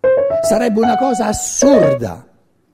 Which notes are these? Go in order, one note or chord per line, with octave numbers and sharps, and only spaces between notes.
C5
C#5
E5
E5
F#5
C#5
D#5
C#5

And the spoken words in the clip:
Sarebbe una cosa assurda,